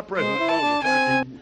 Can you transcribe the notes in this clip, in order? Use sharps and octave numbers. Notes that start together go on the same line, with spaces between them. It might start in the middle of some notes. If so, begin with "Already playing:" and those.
G#3 C5
E4
A5
D4
C4 G#5